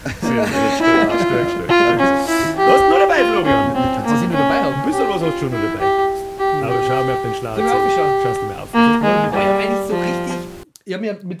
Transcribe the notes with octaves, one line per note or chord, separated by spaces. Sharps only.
A#3
C#4
E4
F4
F4
C#4
E4
G4
F4
C#4
C4
A#3
C#4
G4
F4
E4
G4
G4
G4
G4
A#3
G#3
G3
F3